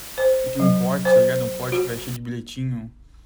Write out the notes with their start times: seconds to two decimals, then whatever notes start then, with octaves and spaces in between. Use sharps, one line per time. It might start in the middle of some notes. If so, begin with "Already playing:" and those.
0.18 C5
0.60 F#3
1.05 C5
1.72 F#4